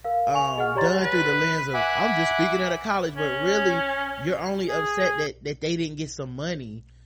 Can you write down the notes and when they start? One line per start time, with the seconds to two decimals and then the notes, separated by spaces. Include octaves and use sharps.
0.04 A#4 F5
0.34 G#5 C#6 F7
0.58 G#4 D#5 F#5 F6
0.75 G4 C#5 D5 A#5 C6 A6
1.04 B4
1.74 E5 F#5 G#5 B5 D6
3.16 C#4
4.69 G#4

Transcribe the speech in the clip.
um, done through the lens of, I'm just speaking at a college, but really, you're only upset that, that they didn't get some money